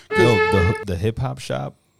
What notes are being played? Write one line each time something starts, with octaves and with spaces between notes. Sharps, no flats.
A4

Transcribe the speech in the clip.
'Cause Yo, the the hip hop shop